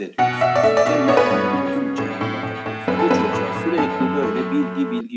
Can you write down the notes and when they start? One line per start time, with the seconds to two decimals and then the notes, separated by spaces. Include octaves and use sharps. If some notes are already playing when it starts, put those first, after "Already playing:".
0.18 B2 F#5
0.41 B2 E5
0.56 D5
0.63 A3 E5
0.77 D5
0.86 B2 E5
1.08 B3 C#5
1.17 B4
1.26 C#5
1.31 G2
1.53 C#3
1.76 C#3
1.98 A2
2.21 A2
2.43 A2
2.66 A2
2.88 F#2 B4
2.99 A4
3.10 F#2 B4
3.33 A2
3.55 A2
3.78 F#2 A4
4.00 F#2
4.23 A3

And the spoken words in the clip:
ediyorsun. Cennet anlatıyorsun, cehennem anlatıyorsun. Bu çocuğa sürekli böyle bilgi bilgi